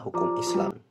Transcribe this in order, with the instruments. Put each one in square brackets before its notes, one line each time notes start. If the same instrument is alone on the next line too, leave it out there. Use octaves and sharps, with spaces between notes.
[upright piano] F3 [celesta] G4 D5 A#5 D6
[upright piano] F3
G3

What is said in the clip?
hukum Islam